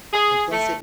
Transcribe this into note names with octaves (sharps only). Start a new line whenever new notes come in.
G#4
A3